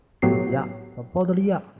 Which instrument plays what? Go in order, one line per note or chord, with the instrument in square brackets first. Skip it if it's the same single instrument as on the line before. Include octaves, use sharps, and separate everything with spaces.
[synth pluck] A2 F#3 B3 G4 C7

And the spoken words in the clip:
里亚，叫鲍德利亚，